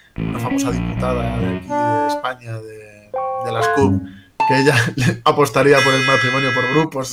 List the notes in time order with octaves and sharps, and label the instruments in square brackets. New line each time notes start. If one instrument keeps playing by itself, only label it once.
[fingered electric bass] A1
A#2
C#4
A#1
B1
F#2
[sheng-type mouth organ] D4
[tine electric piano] C5 G5 C#6
A4 F5 C6 F#6 G#6
G2 G3 C#4
[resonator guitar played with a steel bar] A5
[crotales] E6 G6 G#6 B6 C7 D#7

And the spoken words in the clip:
una famosa diputada de aquí, de España, de, de las CUP, que ella apostaría por el matrimonio por grupos.